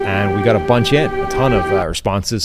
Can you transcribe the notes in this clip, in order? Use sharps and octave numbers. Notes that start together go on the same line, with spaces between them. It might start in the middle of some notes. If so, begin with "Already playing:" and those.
Already playing: G4
G4